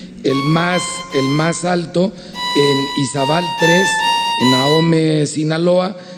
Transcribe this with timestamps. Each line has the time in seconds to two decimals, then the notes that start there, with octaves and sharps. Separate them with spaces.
0.31 C#6
0.72 C6
1.13 C6
2.36 B5
3.19 A#5
3.59 A5
4.01 A#5
4.42 B5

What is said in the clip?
el más, el más alto en Izabal 3 en Ahome, Sinaloa,